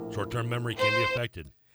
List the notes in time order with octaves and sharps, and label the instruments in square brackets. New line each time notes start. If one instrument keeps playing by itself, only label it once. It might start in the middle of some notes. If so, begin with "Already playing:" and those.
Already playing: [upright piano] A#1 A2 F3 A#3 E4
[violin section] C5